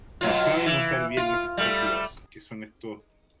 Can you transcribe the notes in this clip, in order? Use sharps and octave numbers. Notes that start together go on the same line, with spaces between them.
B2 F#3 F4
E3
F4
G3 A3